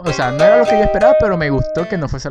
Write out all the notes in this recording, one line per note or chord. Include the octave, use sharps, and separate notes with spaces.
C#4 G4 C5
G#4 D5
E3 D#4 G4 A#4
D#4 E4 G4 G5
D#4
A3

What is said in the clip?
o sea, no era lo que yo esperaba, pero me gustó que no fuese